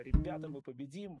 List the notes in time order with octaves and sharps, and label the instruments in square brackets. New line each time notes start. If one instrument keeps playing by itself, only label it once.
[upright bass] D#3